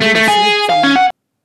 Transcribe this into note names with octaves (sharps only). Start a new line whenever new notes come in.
A3
A3
G#4
F5
C#4
F#5